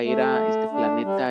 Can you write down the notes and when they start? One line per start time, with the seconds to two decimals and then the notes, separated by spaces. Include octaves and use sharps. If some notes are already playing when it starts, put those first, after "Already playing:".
0.04 A3
0.72 D4
1.04 G3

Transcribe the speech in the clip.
era, este planeta,